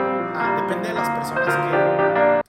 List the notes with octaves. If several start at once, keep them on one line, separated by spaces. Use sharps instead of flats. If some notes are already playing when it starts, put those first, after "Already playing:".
Already playing: A#1 G3 C4
F3
A#3
A#1 G3
F3
D2 A#3
D2
C5
D2 F4 A#4
F3 D4 G4
A#1 D4 G4
A#3 D4